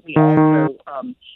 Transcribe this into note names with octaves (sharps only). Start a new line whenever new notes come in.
D#3
D#3